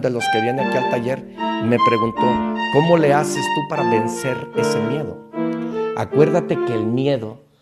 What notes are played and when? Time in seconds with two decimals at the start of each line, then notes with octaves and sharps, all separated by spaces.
0.20 G5
0.59 G3 A#3 F4 A5
1.38 A3 E4 A#5
1.77 C6
2.17 A3 D4 F4 A#5
2.57 A#5
2.96 G3 D4 F4
3.36 A#5
3.75 F3 A#3 F4 A5
4.15 A#4
4.54 D3 A3 E4 A#4
5.33 E3 A#3 E4
5.73 A4
6.12 A3 E4 G4
6.52 F4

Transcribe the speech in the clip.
de los que viene aquí al taller me preguntó, ¿cómo le haces tú para vencer ese miedo? Acuérdate que el miedo,